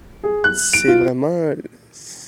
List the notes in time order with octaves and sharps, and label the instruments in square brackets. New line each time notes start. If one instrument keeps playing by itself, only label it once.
[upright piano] G#4
F#6
D7
F4